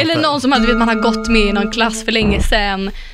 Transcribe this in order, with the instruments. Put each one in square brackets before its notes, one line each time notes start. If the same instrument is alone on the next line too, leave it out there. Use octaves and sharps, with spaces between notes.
[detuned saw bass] A3 [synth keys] D#6 F6 C#7
[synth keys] G1 C2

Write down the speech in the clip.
Eller någon som hade, vet, man har gått med i någon klass för länge sedan.